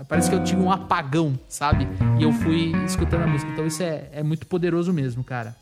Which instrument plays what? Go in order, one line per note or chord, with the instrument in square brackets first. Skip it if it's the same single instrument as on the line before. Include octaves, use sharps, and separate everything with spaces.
[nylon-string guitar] F#2 D#3 F3 B3
[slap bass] F#2
A#2
A#3
F#2
F#3
D#2
C#2
D#3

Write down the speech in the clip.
Parece que eu tive um apagão, sabe? E eu fui escutando a música. Então isso é, é muito poderoso mesmo, cara.